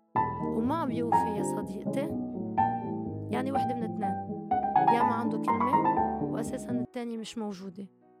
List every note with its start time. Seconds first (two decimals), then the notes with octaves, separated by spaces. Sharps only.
0.15 E1 A5 B5
0.40 D#2 D#3
0.63 A#1
0.88 G#2 E3
1.12 F2 G#5 A#5
1.37 D3 G3 C4 F4
1.61 C#2
1.85 C#3 E3 G#3
2.09 B1
2.34 A2 F#3
2.57 A#1 G5 A5
2.81 A2 E3 G3
3.06 G#1
3.30 G#2 E3 G#3
3.54 A#1 G5
3.78 A2 F3
4.02 G2 G5
4.27 E3 G#3
4.51 C#2 F#5
4.63 G5
4.76 C#3 E3 G3 F#5 G#5
4.87 G#5 A#5
5.00 A2 A5 B5
5.24 E3 A3 D4
5.48 G2 A#5 C6
5.60 B5 C#6
5.72 D#3 G#3 C4 E4 A#5 C6
5.84 A5 B5
5.96 D2 G5 A5
6.21 D3 G3 A#3
6.45 C#2
6.69 B2